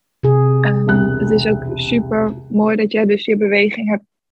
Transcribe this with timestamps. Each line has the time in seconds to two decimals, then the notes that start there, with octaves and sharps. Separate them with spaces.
0.23 C3 G#4
0.86 E1 C2 F#6